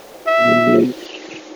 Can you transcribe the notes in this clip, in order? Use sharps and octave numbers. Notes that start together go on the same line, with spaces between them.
E5